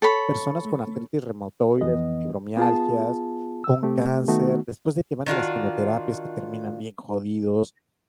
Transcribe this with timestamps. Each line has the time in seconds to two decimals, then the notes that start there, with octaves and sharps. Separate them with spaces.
0.02 A4 C#5 B5
1.81 F2 E3 B3 D#5
2.57 B3 F4 G#4 A5
3.64 E6
3.83 C3 A3 C4 G4
4.28 D#3 A3 B3 D#4 F#4
5.26 D#3 D4 F4 F#4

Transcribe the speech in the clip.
Personas con artritis reumatoides, fibromialgias, con cáncer, después de que van a las quimioterapias que terminan bien jodidos,